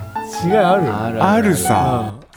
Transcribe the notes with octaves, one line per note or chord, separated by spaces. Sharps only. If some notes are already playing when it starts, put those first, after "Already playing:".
A3 A5
G#5
E3
F#5
A3 G#5
F#2
A3
F#3
F#5
A2 G#5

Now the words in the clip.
あ違いあるるあるある。さ